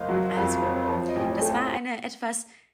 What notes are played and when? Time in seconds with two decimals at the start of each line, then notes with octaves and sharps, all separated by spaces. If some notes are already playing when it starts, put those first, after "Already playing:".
Already playing: F#1 A#4 C5 D#5 F5
0.09 F#3 F#5
0.36 F2 F5
0.62 C4 C#5
0.83 C5
0.88 F3 C#5
1.08 D#5
1.15 A1
1.29 C#5
1.41 A3
1.48 C5